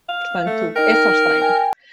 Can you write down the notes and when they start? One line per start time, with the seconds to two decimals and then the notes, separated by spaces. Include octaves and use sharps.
0.09 F5
0.46 A3
0.76 D#4 A#4 D#5 G5
1.42 G5 G#5